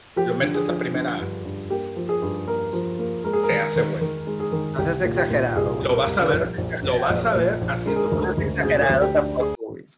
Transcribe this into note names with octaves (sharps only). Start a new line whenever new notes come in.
F3 G4
D3
G#4
F3
D3
G2
G2
A#3 G4
F3
G#4
G2
A#3 A#4
F3
A#3
G#3 A#4
G#4
A#4
D#3
D#3
D#3
G#3
G#4
D#3
C2 G4
A#2
G4
A#2
C2 G#4
C2
A#4
C2
A#1
A#1
A#1
A#1
A#2
A#1
G#3 A#4
G#4
A#4
D2
D2
D2 G#4
D2
G4
D4
G#4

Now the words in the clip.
lo metes a primera se hace bueno. No seas exagerado, güey. Lo vas a ver, lo vas a ver haciendo cosas. No exagerado tampoco, güey.